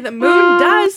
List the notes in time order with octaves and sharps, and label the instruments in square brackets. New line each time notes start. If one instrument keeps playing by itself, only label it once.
[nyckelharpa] F4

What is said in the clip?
the moon does